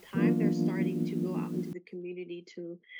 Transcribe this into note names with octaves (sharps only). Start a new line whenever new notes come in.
E3 F#3 A#3 B3 D4 F4